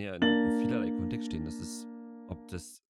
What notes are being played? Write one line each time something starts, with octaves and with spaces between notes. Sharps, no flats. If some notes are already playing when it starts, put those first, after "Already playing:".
A#3 D4 A6 F#7